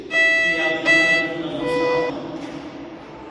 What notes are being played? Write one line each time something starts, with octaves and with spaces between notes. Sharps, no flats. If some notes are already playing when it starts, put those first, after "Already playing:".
E5
E5
B4